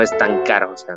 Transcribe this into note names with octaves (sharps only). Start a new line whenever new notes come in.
E5
A4
C5
F#4